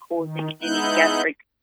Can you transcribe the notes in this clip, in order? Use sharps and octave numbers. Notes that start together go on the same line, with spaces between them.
D#3
G#3 B3 D#4 E4 F#6 G6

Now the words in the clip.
causing any gastric